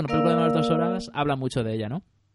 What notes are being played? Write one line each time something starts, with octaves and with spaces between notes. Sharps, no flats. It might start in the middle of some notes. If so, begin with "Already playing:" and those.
A#3 A#4 D5 F5 E6